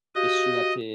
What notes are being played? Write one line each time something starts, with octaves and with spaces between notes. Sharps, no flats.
F#4 G4 D#5 F5